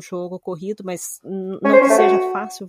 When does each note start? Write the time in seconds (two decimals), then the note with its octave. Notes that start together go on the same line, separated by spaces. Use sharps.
1.65 C#4
1.73 C5
1.81 C#4
1.90 A3
1.98 F#4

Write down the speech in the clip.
jogo corrido, mas não que seja fácil